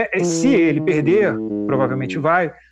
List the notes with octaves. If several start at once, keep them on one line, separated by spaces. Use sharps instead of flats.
F3
E3
D#3
A#2
A#2
A2
G#2
G#2
G2
F#2